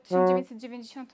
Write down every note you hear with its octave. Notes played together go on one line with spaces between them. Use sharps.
F#3